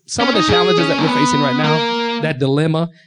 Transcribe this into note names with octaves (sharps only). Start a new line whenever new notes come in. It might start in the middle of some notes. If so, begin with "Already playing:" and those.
C#4
D#4
G#4
C#4
A#3
B3
A#3